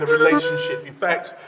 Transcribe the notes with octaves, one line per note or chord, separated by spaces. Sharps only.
A#4
A#4
D4
B4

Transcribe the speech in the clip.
a relationship. In fact,